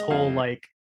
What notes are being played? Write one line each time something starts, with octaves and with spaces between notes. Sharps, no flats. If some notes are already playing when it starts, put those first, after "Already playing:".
Already playing: G#3 D#5
F2 F5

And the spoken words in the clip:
whole like